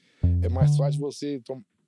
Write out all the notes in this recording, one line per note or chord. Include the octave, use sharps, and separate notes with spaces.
F2
D3